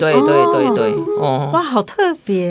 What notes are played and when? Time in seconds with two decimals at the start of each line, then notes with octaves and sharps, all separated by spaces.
0.09 G#4
0.69 G#4
0.79 A4
0.88 G#4
0.97 E4
1.07 G#4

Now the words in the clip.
对对对对，哦，哇，好特别。